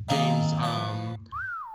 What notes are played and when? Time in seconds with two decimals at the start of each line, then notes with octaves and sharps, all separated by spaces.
0.09 D#3 A#3 C4 F4 G#4 A#4
0.63 F3 B4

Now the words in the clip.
games. Um,